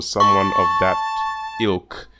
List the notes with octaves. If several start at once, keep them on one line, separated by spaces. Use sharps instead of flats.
A5 C#6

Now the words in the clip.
someone of that ilk